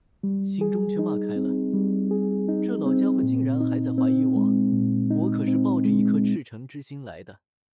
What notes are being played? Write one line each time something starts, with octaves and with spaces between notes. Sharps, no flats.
G3
G#4
D#4
C4
G3
G#4
D#4
C4
A#2
D#4
C4
G#3
A#2
D#4
C4
G#3